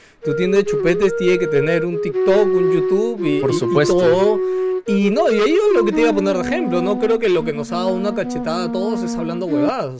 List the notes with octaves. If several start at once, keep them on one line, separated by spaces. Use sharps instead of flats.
A#4
G#4
G#4
F#4
G#4
A#4
G#4
F#4
F4
F#4
G#4
F4
F4
F4
F#4
A#4
G#4
G#4
A#4
G#4
G#4
G#4
F4
D#4
D4
B3
A#3
A#3
A#3
B3
A#3
D4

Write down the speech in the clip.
tu tienda de chupetes tiene que tener un TikTok, un YouTube y, Por supuesto. y todo. Y no, y ahí es lo que te iba a poner de ejemplo, ¿no? Creo que lo que nos ha dado una cachetada a todos es hablando huevadas, o